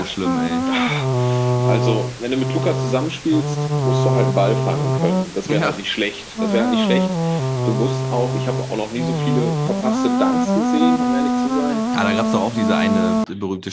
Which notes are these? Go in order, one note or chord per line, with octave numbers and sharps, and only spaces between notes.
C4
B3
B3
C4
B3
D3
C3
B2
C3
C3
D3
D3
D3
C3
C3
D3
C3
E3
F#3
A3
G3
B3
A3
F#3
F#3
E3
C3
B2
C3
E3
D3
E3
D3
G3
A3
C4
B3
C4
B3
G3
B3
B3
B3
C4
B3
A3
B3
A3
A3